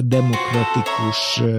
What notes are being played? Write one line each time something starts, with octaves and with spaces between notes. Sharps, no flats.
F4
F4 F#4 C5 C#5
A4 F#5
C#5 E5 A#5